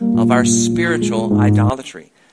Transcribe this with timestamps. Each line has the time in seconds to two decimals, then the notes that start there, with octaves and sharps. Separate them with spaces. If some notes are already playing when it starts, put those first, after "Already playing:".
Already playing: G3 A#3
0.14 A#2
0.42 A#2
0.72 F3
1.01 G#3
1.31 G#2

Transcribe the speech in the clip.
of our spiritual idolatry.